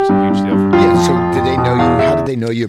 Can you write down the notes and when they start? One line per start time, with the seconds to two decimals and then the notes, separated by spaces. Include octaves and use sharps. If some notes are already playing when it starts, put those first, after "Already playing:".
Already playing: G4
0.09 G2
0.30 G2
0.52 G2
0.73 F2 F4
0.94 F3
1.16 F2
1.36 F2
1.58 B2
1.79 E2 F5
1.99 E2 E5